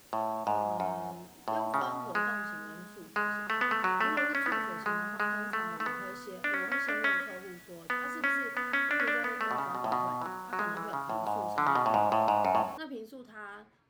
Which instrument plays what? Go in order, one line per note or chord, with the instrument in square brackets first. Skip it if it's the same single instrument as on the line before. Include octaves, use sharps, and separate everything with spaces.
[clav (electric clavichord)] A2
G#2
F#2
A2
C#3
B2
G#3
G#3
A3
B3
A3
F#3
A3
D4
C#4
B3
A3
G#3
G#3
A3
A3
B3
D4
C#4
C#4
D4
C#4
B3
C#4
B3
C#4
D4
C#4
D4
B3
A3
B2
C#3
B2
A2
B2
E3
F#3
F#3
G#3
E3
C#3
A2
G#2
D3
C#3
B2
A2
G#2
A2
G#2
F#2
A2